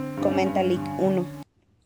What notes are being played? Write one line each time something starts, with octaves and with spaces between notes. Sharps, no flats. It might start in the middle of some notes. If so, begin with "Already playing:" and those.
Already playing: D3 C4
G2 D4
C#4
G2
D3
D3